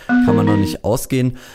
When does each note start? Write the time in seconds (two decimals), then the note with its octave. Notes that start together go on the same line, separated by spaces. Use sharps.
0.09 B3
0.28 E3
0.47 D#4